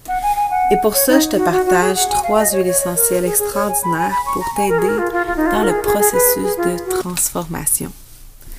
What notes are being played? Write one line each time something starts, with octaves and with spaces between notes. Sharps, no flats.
F#5
G#5
G#5
F#5
C#5
D#4
F#4
F#4
F#4
G#4
F#5
G#5
F5
D#5
C#5
C#5
C#5
A#4
G#4
G#4
C#5
G#5
B5
G#5
B5
C#6
A#5
G#5
A#4
G#4
A#4
F4
F4
F4
D#4
F4
F#4
A#4
G#4
G#4
G#4
B4
G#4
F4
F#4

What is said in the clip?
Et pour ça, je te partage trois huiles essentielles extraordinaires pour t'aider dans le processus de transformation.